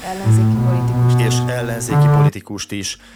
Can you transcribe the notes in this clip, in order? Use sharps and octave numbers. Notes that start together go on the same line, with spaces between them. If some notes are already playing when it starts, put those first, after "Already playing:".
A2
B2
B2
D3